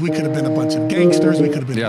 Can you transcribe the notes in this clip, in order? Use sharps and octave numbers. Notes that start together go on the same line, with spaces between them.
D#3
F3
D#3
D#3
D3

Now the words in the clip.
We could have been a bunch of gangsters. We could have been Yeah.